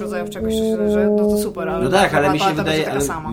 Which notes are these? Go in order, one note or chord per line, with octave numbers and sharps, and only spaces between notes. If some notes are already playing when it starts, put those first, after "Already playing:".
Already playing: G#3
A3
G#3
F#3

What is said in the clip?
rodzajów czegoś, 6 rodzajów, no to super, ale No tak, ale mi się, wydaje, ale